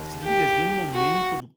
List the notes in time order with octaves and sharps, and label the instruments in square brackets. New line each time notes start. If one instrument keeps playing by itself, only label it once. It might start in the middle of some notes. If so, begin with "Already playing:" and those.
Already playing: [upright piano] D#2 D#3
[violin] G4
F#4